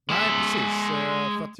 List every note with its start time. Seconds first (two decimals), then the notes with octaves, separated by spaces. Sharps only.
0.10 G#3 E5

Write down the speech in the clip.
Nej, precis. Eh, för att